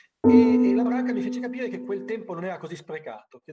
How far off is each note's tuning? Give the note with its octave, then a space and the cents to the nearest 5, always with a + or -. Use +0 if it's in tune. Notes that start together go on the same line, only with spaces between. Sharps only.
B3 +20 A4 +35